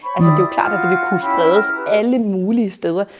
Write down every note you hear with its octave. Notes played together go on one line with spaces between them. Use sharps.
C5 C#5 B5 C#6
E4 G4 D5 D#6
F4 F#4 F#5
C#4 E4 G5 B5
A#5 F6
G4 B4